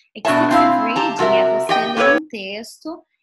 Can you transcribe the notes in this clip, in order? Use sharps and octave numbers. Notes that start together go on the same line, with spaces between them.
B2 D4 F#4 C#5 E5 A5
C4 E4 F5
G4 A5 A#5
C3 F#4 A#4 E5
G4 D#5 G5
A#3 G4 A4 B4 C#5